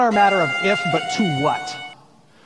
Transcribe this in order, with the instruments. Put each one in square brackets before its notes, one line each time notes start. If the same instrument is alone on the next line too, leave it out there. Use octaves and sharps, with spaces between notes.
[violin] F5
F#5